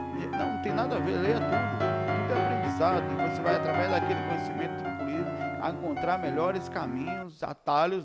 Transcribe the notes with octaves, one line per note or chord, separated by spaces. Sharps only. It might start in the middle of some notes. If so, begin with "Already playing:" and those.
Already playing: F2 C#3 F3 G#5
C#3 F3
G5
F#2 F#5
D3 F3
F#2
D3 F3
E5
G#2 F5
D#3 F#3 E5
G#2 F5
D#3 F#3 F#5
F#2
D#3 F#3
F#2 F5
D#3 F#3 D#5
F#5
G2 F5
G#5
G5
D#3 F#3
F#5
G2 G5
D#3 F#3 F#5
F#2 F5
E5
D3 F3 E5
E5
F#2 F5
D3 F3
F2 F#5
C3 F3
F2
C3 F3
F5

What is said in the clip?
Não, não tem nada a ver, leia tudo. Tudo é aprendizado e você vai, através daquele conhecimento, inclusive, a encontrar melhores caminhos, atalhos